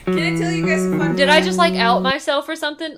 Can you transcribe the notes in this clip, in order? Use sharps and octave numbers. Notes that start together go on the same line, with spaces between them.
F#3
E3
F#3
D#3
E3
F#3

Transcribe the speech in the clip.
Can I tell you guys a fun? Did I just like out myself or something?